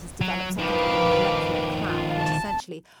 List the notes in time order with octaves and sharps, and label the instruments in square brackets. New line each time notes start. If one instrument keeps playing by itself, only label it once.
[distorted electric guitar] F#3
[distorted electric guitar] D#3 F3 [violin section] B4 F5 D6
[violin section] F4
A5